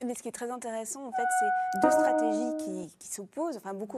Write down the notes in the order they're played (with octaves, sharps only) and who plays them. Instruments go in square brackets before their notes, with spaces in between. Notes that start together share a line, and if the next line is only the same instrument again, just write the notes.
[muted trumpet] F#5
[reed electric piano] D#4